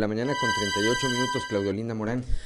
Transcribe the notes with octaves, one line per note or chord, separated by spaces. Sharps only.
B5 G6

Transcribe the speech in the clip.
la mañana con 38 minutos, Claudio Morán.